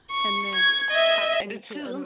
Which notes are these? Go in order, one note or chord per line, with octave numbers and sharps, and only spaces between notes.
C#6
G#6
D#5 E5